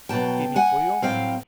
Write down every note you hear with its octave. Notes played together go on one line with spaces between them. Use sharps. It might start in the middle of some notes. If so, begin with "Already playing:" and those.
E2 B2 F#3 G5 A5
F#5 G#5
A2 F#3 A3 C4 F5 G5